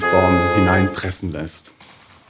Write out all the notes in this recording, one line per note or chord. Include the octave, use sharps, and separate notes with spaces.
F2 G#4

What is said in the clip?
Form hineinpressen lässt.